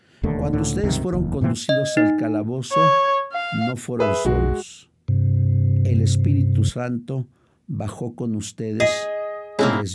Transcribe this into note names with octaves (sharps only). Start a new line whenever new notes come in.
E1 D#2 D3 A3
C#2 A2 D3
C#2 G2 C3 D#3
F1 D#2
G#2 C3 E3 C4
D#5
D#4
C#5
F5
G#4 B4 E5
B1 G#3 F#4
G2 C3
G#4 D#5
B2 G#3 A#3 C4 C#4 E4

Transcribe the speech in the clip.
cuando ustedes fueron conducidos al calabozo, no fueron solos. El Espíritu Santo bajó con ustedes y les